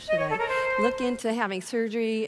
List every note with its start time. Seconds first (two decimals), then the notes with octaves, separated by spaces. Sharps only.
0.08 D#5
0.18 C#5
0.28 A4
0.38 A#4
0.49 C5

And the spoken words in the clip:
Should I look into having surgery?